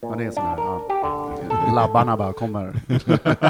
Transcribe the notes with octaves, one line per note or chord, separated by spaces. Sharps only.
A#2
D4
A#4
G4
D3
A4